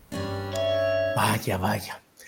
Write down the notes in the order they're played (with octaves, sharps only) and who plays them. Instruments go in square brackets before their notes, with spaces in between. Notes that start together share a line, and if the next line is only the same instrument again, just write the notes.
[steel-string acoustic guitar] G2 C#4 D4 [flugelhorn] G3
[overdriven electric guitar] C#5 [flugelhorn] E5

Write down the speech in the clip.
Vaya, vaya.